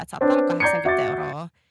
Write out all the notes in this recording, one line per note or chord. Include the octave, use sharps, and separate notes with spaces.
C4 D4 B4 C#5
D5 A#5 G6 G#6 C7 C#7
F#4 E5 D6 A6